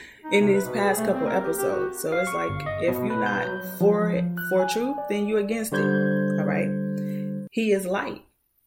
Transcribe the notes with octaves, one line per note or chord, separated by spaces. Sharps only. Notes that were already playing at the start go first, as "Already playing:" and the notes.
D#4
C3
B4
B2
G#4
A3
C4
A#4
G4
G4
F#4
F5
C#6
G1
D#5
B2
B4
G6
F#3
F3
F#6
G#5
D5
D3 G3 C5 G6 G#6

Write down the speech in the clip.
in these past couple episodes so it's like if you're not for it for truth then you're against it all right he is light